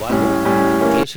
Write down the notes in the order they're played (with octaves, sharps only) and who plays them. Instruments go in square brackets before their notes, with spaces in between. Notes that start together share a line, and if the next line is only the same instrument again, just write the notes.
[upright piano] A2 G3 C#4
A2 G3 C#4
E3 A#3 C#4